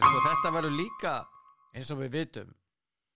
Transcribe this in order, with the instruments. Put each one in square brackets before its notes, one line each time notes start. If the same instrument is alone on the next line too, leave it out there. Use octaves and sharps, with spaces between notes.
[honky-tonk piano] C6 C#6 D#6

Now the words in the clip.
sko, þetta verður líka eins og við vitum